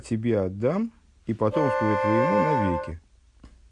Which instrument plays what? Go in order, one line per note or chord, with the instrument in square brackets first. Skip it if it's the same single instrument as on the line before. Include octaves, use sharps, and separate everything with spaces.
[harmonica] D4 [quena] C5